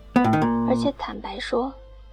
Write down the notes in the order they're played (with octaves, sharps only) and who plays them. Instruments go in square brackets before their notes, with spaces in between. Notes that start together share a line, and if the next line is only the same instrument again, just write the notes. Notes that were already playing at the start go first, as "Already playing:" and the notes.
[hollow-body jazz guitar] B3
A2
D#3
A#2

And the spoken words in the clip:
而且坦白说，